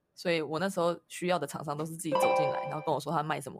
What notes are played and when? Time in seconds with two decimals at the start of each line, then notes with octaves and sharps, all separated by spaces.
2.12 C5
2.15 B5
2.19 D5
2.22 G5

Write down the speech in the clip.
所以我那时候需要的厂商都是自己走进来，然后跟我说他卖什么。